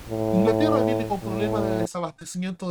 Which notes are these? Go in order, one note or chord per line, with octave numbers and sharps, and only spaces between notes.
A2
A2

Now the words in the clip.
Inglaterra viene con problemas de desabastecimiento